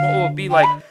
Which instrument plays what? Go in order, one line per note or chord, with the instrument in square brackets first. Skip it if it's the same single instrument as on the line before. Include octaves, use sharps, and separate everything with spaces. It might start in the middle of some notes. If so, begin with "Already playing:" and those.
Already playing: [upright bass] D3 [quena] F5
[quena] G5
B5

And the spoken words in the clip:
What will it be like